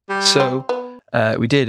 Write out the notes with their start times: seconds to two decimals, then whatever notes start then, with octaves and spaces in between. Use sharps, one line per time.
0.09 G3
0.40 C4
0.69 B3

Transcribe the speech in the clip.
So uh, we did.